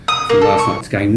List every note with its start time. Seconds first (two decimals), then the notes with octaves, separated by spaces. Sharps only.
0.08 D#6
0.29 A#3
0.41 A4
0.59 C#6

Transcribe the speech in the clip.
from last night's game.